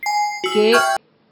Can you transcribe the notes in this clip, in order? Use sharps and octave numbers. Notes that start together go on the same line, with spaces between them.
G#5 C7
F#4 E6 F#7
E5 G5 C#6 F6 G6 G#6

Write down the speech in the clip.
que